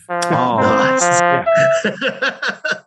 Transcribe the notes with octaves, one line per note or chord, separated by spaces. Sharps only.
F3
C4
F3
E5